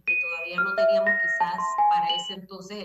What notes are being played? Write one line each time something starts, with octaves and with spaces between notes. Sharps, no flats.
D#7
F6
E5
A#6
A5
C6
G#5
F#7